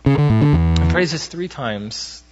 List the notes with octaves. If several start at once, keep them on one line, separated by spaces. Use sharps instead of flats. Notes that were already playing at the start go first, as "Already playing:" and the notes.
C#3
D3
A2
D3
E2